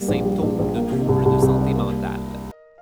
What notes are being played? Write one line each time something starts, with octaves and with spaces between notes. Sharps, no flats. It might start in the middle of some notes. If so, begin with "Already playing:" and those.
Already playing: G3 A#3
A#1
G3
A#1
A#1
A#3
C3
C2
C2
C2
G3
A#3